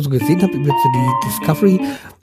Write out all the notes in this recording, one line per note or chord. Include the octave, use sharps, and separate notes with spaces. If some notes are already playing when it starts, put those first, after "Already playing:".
D4
F4
A#5
C#3
C6
G#3
D3
C#4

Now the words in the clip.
so gesehen habe, über die Discovery,